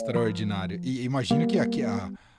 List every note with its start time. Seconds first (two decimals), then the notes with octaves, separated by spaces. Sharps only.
0.15 F3 A#4 B5
1.31 G3 A#3 B3